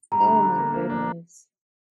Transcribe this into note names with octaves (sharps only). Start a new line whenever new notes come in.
G3 A#5
D3
D3
A#3
A#3
D4